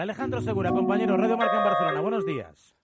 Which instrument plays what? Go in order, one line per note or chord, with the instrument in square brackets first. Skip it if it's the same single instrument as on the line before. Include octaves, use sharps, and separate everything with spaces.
[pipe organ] E2 G#2 B2
G3 A#3 B3 F#4
C5 C#5 D#5 F5 C#6 D#6
G4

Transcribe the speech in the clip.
Alejandro Segura, compañero, Radio Marca en Barcelona. Buenos días.